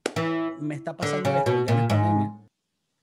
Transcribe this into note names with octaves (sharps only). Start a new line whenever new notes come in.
E3
D3
C#3
B2
A#2
G#2